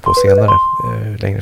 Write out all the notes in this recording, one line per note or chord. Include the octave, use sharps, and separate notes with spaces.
C6
B4
B4
D#5
C6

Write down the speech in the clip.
på senare, eh, längre